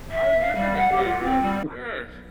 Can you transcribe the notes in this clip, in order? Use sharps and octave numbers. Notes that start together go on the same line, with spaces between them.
E5
F5
G3
F#5
G4
F4
C4
G3